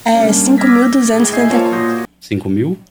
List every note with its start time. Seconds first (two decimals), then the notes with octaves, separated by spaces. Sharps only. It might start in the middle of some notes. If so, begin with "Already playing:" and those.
0.13 G3 A#3 C#4 D4
0.58 D6 E6 F6 G#6 A#6 B6
1.13 A2 G#4
1.32 D#5 E5 G#5 G6 G#6 C7
1.50 A#3 F4 C5 C#5 A5 C#6
1.72 A#2 F#4 C6 D#6 G6 A#6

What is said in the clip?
É 5.274. 5 mil?